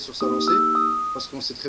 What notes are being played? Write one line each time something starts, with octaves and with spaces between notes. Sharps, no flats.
A#3 D#4 G4 D#6
E6
D#6